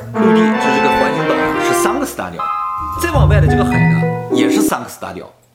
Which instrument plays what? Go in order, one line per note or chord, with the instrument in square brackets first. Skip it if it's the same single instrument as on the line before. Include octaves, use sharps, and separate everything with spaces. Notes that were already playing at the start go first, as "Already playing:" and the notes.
[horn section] A3 A#3
F#3 A3 C4 B4 F#5 A5
D#3 C4
F4 G4
[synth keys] G#5 C6 D#6 E6
C#2 F#2 A#2 D3
B3 G#4 F#5 A6
A#2 E3 F#5 A#5 B6 D#7
B4
C#4 D#4 F#4 G4